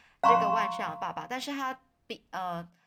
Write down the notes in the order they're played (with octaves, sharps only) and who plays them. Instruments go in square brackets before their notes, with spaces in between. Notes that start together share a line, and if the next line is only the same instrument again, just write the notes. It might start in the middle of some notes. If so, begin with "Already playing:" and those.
[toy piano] F5 A#5 C6 C#6